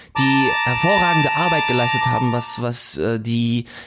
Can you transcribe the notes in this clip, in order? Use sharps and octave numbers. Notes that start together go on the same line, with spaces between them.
A5 A#5 D6